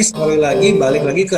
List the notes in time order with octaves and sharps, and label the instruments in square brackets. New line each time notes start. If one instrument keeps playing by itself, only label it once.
[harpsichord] D#3 G#3 B3 D#4
[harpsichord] D#2 D3 G3 [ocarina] G4
[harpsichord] D#2 D3 G3